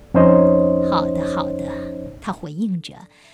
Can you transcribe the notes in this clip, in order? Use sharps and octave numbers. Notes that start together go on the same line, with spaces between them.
F2 C#4 D#4 C5 C#5 D#5